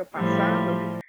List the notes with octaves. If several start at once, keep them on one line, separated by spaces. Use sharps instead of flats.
A2 F3 G3